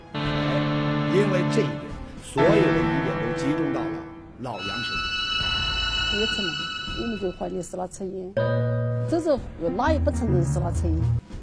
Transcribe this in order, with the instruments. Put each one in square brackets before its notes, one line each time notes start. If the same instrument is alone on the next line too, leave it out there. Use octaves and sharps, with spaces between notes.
[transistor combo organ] D3 [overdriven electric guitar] A3 C4
[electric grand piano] G1 D#3 E3 E5 A5
[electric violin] E6 F#6
[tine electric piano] A#2 B4 D#5 [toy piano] C#5
[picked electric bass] C4
E2
A#3
C#3
D2
A1
E2
A#2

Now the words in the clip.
哎，因为这一点，所有的疑点都集中到了老杨身上。一次嘛，我们就怀疑是他抽烟，这是哪也不承认是他抽烟。